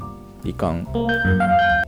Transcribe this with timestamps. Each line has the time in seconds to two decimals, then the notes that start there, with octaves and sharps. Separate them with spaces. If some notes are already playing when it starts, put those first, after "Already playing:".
0.95 A#3
1.09 G6
1.25 F#2
1.40 F5
1.59 G6